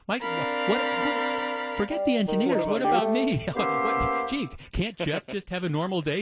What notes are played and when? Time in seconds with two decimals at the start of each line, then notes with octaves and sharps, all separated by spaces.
0.21 C4 D4 A#4 F5 B5
1.90 G3
2.28 D#3
2.55 D#4
2.84 G4
3.01 A3
3.55 A#3 B3 C#4 G4 C5 E5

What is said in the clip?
Mike what what, what if, Forget the engineers. What what about, about me? what? Gee, can't Jeff just have a normal day?